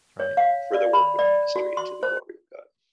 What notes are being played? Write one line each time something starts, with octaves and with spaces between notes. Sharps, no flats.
C#5
F5
D5
B5
D5
F#4
C6
C5